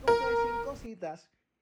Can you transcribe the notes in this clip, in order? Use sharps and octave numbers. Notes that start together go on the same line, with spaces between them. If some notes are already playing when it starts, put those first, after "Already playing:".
A#4